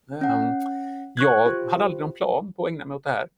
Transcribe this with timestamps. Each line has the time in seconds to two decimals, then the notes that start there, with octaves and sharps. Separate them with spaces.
0.21 C#4 F#5
1.17 C#6 F#6 G#6
1.46 F4 G4 C5